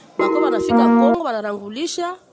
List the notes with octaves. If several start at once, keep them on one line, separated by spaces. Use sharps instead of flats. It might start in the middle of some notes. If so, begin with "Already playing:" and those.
E4 F#4 A#4
A#3